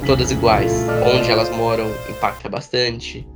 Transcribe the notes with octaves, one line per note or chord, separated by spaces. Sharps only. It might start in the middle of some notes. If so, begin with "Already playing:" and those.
C2 F2 C#3 G#3 B6 F#7
A#2 A3 E4 F4
G#1 A2 A4 D5 D#5 F6
F4 C5